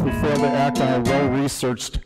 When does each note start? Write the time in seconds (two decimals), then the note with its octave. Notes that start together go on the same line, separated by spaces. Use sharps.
0.07 A#2 G#3 E4
0.35 B3 A4 F5 A5
0.75 A3 A#3 F4
1.05 F3 G#3 C#4 D#4 D#5 F5